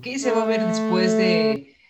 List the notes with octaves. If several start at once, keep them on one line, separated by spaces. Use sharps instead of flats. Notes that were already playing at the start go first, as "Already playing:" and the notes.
A3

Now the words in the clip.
¿Qué se va a ver después de.